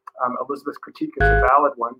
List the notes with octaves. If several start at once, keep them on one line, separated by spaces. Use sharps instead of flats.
G#1 G#4 F5 F#6 G#6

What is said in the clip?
um, Elizabeth's critique is a valid one.